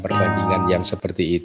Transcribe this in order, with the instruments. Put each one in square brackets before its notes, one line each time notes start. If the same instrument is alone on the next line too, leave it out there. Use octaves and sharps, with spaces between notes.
[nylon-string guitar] G#2 [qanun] G3 D#4 [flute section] G#5 A#5 D#6